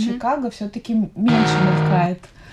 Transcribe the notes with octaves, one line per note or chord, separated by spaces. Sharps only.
D#3 F#4